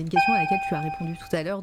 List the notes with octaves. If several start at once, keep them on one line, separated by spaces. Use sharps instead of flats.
G5 D#7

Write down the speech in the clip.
une question à laquelle tu as répondu tout à l'heure,